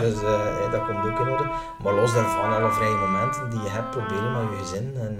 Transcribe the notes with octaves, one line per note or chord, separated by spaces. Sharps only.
E4
F4
E4
D4
E4
D4
C4
A3
B3
C4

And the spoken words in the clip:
dus eh, dat komt ook in orde. Maar los daarvan, alle vrije momenten die je hebt, probeer je met je gezin en